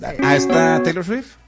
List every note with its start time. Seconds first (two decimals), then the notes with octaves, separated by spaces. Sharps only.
0.19 C#4 F#4
0.50 B3 F#4 C#5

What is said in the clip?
Eh, Ah, ¿está Taylor Swift?